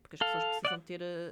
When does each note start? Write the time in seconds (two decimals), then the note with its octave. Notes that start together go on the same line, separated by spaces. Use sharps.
0.21 A4 F5
0.65 D5 D#5 F#5